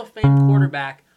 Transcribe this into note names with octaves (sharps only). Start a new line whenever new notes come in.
C#3